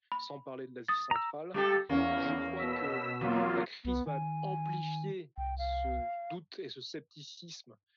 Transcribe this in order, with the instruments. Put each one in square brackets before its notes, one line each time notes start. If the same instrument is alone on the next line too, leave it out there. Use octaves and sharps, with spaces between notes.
[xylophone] B5
D#6 A6
[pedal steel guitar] A#5 E6
[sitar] G3 G4 A4
[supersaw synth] E2 [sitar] A#3 C#4
[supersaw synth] B2 E6 B6
[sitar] E2 [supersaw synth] F#3 A#3 F4
[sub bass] C2 [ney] B3
[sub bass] D#3 [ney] G#5
[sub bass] C2 [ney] G5
[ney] F5